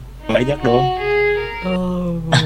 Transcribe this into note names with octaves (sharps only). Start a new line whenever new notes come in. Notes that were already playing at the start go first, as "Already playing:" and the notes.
D#4
F#4
G#4
A#4